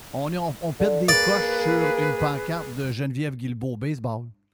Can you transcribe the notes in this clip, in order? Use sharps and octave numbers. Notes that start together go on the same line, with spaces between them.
D3
A#3 G#4 B4 D5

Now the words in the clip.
On, est, on, on pète des coches sur une pancarte de Geneviève Guilbeault, baseball.